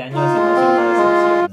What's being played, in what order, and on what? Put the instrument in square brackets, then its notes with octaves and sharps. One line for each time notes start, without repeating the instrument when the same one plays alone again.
[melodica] D#4 [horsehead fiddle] F4
[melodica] G#3
C4
A#3
G#3